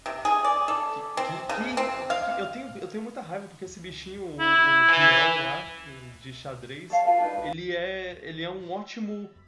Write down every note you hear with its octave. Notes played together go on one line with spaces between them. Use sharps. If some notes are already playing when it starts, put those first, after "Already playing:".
C3
G#4
D5
A4
C4
C#3
C4
F5
E4
E3
A4 C#5 F5 A5
F4 A4 B4 F5
D4 D#4 B4
B4